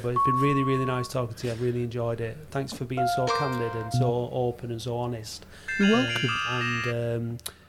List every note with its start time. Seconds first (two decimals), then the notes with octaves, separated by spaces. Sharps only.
0.16 C#6
2.97 F5
3.27 A#4 C5 D6
3.94 B2
5.68 G6 A6 C7 E7
5.81 F6 G#6 D#7 F7 F#7
6.09 C7 D7 F7 F#7
6.28 D6 D#6 F6 E7 F#7
6.61 A#6 E7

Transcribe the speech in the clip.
But it's been really really nice talking to you. I've really enjoyed it. Thanks for being so candid and so open and so honest. You're welcome. Um, and um,